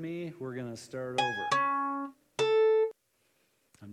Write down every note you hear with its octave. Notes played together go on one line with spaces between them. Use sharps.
G#5
C#4
A4